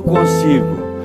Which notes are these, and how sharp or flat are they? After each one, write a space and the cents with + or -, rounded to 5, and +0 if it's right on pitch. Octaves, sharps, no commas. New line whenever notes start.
E3 -5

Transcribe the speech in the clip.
consigo,